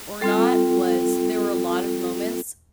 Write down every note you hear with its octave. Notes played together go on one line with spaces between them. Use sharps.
G3 C4 F4 A4